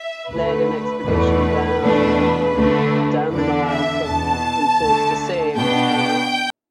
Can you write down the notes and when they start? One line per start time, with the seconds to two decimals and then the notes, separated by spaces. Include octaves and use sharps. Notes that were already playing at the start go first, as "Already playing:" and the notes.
Already playing: E5
0.29 D2 D3 A3 B4
1.05 E2 B2 A3
1.80 E2 B2 A3 D4
2.55 D2 D3 A3 D4
3.30 E2 D3 B3 D4 D5
3.68 E5
4.05 E2 B2 B3 A5
4.80 D2 D3 A3
5.56 B2 B3 D4 G5